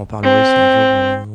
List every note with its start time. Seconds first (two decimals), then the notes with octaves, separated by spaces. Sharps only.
0.24 C4